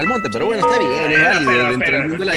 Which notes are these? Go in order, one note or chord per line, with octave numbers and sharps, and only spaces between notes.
E6 B6 E7
B4 A#5 D#6
G6
C#6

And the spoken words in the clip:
al monte, pero bueno, está bien, es válido pero, dentro pero, del mundo de la